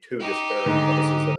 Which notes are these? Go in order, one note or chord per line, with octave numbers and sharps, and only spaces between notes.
D#4 G4
G#2 D3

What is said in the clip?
two disparate places that